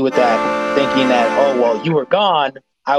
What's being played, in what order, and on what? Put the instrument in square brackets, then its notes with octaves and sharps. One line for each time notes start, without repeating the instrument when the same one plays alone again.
[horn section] F3 A3 C4 D4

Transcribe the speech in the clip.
with that, thinking that, oh, well, you were gone, I